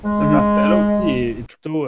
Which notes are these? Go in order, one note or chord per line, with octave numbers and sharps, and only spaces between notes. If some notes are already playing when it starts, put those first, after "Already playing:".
G#3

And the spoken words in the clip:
cet Mhm. aspect-là aussi est, est plutôt.